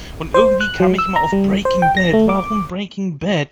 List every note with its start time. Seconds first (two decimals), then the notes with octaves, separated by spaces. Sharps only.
0.34 C5
0.61 F#6
0.80 F#3
0.98 E6
1.16 A#5
1.32 G3
1.65 C5
1.82 G5
1.97 A#6
2.13 A3
2.29 D6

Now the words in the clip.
Und irgendwie kam ich mal auf Breaking Bad. Warum Breaking Bad?